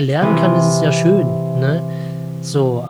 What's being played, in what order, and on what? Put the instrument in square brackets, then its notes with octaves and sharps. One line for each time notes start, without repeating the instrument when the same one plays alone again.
[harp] C3 E3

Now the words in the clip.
lernen kann, ist es ja schön, ne? So,